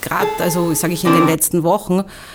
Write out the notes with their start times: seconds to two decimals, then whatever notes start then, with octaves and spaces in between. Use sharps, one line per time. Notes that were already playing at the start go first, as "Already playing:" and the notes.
0.20 G#4 A4
1.05 D3 D#3 F3 C4 A#4 C#5